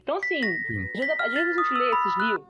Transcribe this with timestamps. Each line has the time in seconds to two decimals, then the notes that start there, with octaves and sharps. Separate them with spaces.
0.23 B6
0.43 A#6
1.02 B6
1.19 F6
1.36 A6
1.58 D#6
1.76 E6
1.93 B5
2.20 F#6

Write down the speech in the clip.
Então, assim, às vezes, às vezes a gente lê esses livros.